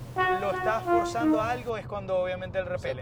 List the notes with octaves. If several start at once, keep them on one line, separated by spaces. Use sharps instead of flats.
F#4
F#4
F4
D#4